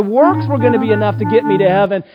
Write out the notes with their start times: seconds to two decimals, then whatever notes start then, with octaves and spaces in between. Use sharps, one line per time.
0.20 D4
0.32 A2 D#4
0.59 D4
0.72 C4
0.86 A2 D4
1.18 C4
1.22 D4
1.40 F2 D#3 D4
1.58 D#4
1.68 D4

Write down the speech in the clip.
works were going to be enough to get me to heaven.